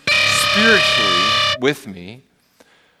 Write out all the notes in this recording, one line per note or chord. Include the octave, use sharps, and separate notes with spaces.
D5 D#5